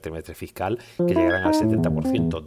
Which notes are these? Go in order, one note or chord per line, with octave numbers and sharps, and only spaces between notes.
F3
E4
G#6
D#4
A2
E2
D#2
C4
E2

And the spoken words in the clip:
trimestre fiscal, que llegarán al 70%